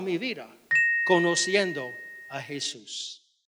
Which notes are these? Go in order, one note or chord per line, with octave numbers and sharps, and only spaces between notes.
A#6 E7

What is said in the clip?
mi vida conociendo a Jesús.